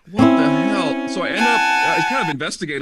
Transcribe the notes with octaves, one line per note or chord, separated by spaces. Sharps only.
C4 C#4 E4
F#5 G#5 A5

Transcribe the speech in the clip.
what the hell? So I end up, I kind of investigate